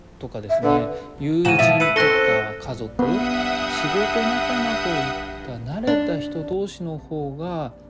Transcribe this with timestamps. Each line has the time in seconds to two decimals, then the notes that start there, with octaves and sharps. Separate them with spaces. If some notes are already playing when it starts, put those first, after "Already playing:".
0.50 E5
0.63 D3 B4
1.45 G#2 C#3 F#4 D#7 E7
1.59 B2 F3 E4 E5
1.80 E4 B4 E6 C#7 D#7
1.96 C4 C#4 A4 F#6 A#6 G7
2.99 G2 B3 B4 E5 F#5 D#6
5.87 D4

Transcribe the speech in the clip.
とかですね友人とか家族仕事仲間といった慣れた人同士の方が